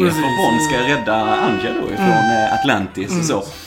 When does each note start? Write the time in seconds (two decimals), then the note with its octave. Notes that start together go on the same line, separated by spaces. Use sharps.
0.15 A#5
1.20 F#4
1.97 G5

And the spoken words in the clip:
Precis. För Bond ska rädda Anja då ifrån eh, Atlantis och så.